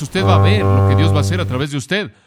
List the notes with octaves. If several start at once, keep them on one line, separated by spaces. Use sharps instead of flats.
G2
G2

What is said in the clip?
usted va a ver lo que Dios va a hacer a través de usted.